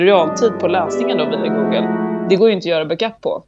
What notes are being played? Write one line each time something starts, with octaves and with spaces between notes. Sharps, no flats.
G#1 F#3 G#3 D4 D#5
G1 G#3 E4
B3 G4 G#4 B4 D5 E5
F3 G#3 A3 D#4 E4 F#4